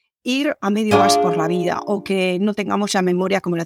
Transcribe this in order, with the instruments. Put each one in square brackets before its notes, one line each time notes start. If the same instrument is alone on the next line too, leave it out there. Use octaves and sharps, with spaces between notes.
[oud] D4 F4 G#4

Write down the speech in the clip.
ir a medio gas por la vida o que no tengamos la memoria como la